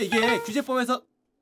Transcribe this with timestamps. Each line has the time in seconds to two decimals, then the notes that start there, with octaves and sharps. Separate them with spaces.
0.12 G#5
0.18 E5
0.23 A#5
0.28 A#4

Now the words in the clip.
이게 규제법에서